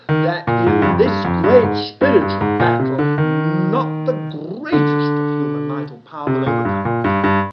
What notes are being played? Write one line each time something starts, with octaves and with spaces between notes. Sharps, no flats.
D#3
A#2
G#2
G2
F2
G2
F2
G2
G#2
G2
G2
G#2
A#2
C3
D3
D#3
D3
C3
A#2
G2
A#2
G2
G2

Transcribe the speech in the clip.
that in this great spiritual battle, not the greatest of human might or power will overcome it.